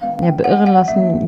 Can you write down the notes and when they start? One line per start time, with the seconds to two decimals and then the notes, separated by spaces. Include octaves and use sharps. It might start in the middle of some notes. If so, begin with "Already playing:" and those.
0.01 D#3 G#3 B3 D4 F5
0.23 G5
0.44 F#5
0.66 F#5
0.88 F3 A#3 D4 E5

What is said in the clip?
ja, beirren lassen.